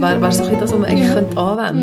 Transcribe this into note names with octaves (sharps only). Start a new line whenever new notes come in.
A#2 A#4
A4
F#3
F#4
A#2
A4
A2 A#4
F#3 A4
A2 C#4
F3